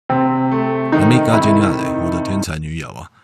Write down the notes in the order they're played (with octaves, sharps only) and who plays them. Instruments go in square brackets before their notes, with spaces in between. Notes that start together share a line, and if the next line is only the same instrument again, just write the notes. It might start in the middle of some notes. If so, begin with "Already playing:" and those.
[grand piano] C3 [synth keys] C4
[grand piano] A3
[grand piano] D#3 [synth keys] D#4
[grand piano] D#3 [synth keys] E4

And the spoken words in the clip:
L'amica geniale，我的天才女友啊。